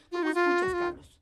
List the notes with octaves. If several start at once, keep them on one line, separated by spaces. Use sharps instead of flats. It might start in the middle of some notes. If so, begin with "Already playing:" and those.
F4
D#4
F4
F#4
F4